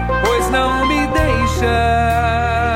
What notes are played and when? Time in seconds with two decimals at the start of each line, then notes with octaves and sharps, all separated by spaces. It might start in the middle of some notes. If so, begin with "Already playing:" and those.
Already playing: G5
0.09 C5
0.24 C6
0.38 F#4
0.53 G5
0.67 C5
0.83 C6
0.97 G5
1.12 C5
1.27 C5
1.42 C6
1.57 F#4